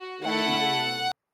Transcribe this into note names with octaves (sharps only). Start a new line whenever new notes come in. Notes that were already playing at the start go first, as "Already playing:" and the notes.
Already playing: F#4
A3 E4 A4 F#5